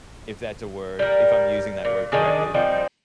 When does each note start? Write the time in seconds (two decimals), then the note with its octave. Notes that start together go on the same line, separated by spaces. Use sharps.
0.99 G3 A#4
1.85 A#2
2.12 D#3 D4 G#4 D5
2.54 F3 G3 C4 D#4